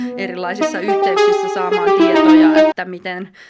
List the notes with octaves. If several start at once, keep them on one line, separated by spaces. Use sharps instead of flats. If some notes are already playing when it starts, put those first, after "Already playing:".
Already playing: B3
D#4
G4
G4
G#4
G#4
G4
E4
D#4
D#4
D#4